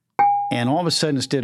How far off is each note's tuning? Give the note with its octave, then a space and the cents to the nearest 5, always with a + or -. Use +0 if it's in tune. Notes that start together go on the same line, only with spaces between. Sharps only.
G#5 -40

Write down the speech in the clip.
And all of a sudden, instead